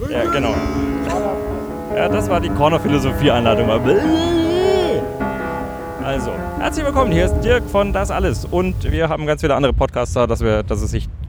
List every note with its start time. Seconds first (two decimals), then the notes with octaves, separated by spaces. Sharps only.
0.15 D2
0.34 C#3
0.53 D2
0.73 C#3
0.92 E3
1.12 G#3
1.31 G#3
1.51 D2
1.70 E3
1.90 G#3
2.09 G2
2.29 G2
2.48 G2
2.67 E3
2.87 G2
3.06 E3
3.26 F2
3.45 G#3
3.65 C3
3.84 E3
4.04 F2
4.23 C3
4.42 G#3
4.62 G#3
4.81 E3
5.01 C3
5.20 C2
5.40 E3
5.59 C2
5.79 E3
5.99 C3
6.17 C2
6.37 F3
6.57 D3
6.76 D3
6.96 G#3
7.16 G#3
7.35 D3